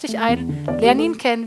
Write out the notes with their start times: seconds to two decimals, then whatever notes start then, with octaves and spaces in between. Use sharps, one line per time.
0.09 A3
0.29 E2
0.49 D3
0.68 E2 D5
0.84 G4
0.88 A3
0.98 A4